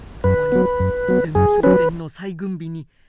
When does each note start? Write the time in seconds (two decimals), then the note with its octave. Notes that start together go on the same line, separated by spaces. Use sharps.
0.24 F#2 B4
0.52 F#3 B3
0.80 F#2
1.08 F#3 B3
1.35 F#2 G#4
1.63 F#3 C#4 B4